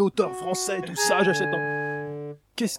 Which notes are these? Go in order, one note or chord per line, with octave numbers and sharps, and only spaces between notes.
F#4
G#4 G#5 A#5
D3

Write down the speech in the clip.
auteur français, tout ça, j'achète un. Qu'est-ce